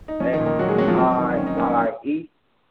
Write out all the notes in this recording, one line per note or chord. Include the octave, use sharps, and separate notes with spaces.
D#4
F3 C#4
D#3 D#4
A#2
D#3 D#4
A#2 F#3 F#4
G#3 G#4
F#3 C4 F#4
F3 F4
F#3 C4
D#3
D#3 C#4
D#4
A#3 C#4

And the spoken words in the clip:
X I I E.